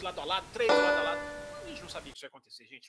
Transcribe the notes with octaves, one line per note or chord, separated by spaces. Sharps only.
D4 B4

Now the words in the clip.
lado a lado, três lado a lado. A gente não sabia que isso ia acontecer, gente.